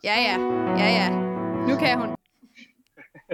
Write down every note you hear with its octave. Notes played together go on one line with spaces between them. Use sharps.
B3
F#4
A2
F#3
B3
F#4
B3
A2
A2
E3
B3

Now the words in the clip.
Ja, ja. Ja, ja. Nu kan hun.